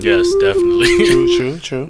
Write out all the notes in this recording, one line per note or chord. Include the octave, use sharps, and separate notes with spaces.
F4
G4
G4
F4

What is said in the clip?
Yes, definitely. True, true, true.